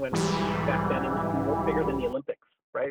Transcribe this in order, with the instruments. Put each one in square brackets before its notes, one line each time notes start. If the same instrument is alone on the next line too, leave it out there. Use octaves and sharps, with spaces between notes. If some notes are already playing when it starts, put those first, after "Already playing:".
[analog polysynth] B1 G#2 E3 G3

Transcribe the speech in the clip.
when back then it was more bigger than the Olympics, right?